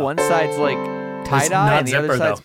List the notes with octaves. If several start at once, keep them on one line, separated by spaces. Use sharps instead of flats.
D3 A4 C5
G3 C4